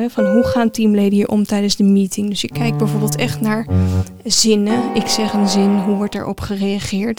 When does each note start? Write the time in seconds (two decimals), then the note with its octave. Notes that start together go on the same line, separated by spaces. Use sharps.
0.19 C5
2.53 D3
3.67 F#2
4.70 D#2 G#2 G#3 B3 F#4 A#4 G5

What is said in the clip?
Hè, van hoe gaan teamleden hier om tijdens de meeting. Dus je kijkt bijvoorbeeld echt naar zinnen. Ik zeg een zin, hoe wordt erop gereageerd?